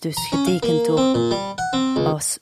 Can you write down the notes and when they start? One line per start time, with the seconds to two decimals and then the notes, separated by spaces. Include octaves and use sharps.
0.17 A#5
0.32 C#4
0.47 F5
0.63 A#3
0.97 C4
1.14 A#2
1.31 G3
1.58 F#5
1.73 C4
1.96 C#2